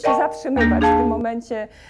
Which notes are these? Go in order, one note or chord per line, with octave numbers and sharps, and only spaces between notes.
A#4 D5 D#5 G5 A5 C#6
D#2 A#3 D4 G6 A#6
D4 G#4 F5 A5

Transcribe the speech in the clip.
się zatrzymywać w tym momencie